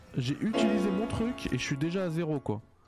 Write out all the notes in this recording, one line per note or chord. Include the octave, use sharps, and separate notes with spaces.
A3 B3 C#4 F4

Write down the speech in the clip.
J'ai utilisé mon truc et je suis déjà à zéro quoi.